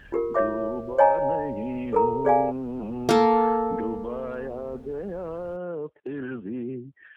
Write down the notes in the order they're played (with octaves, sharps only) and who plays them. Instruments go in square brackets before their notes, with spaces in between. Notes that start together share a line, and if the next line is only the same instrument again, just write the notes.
[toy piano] F4 G4 A#4
C#5 E5 D6
C#5 D#5 G#5 A#5
A4 A#4 A#5
G#4 D5 F5 G#5
[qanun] A#3 A4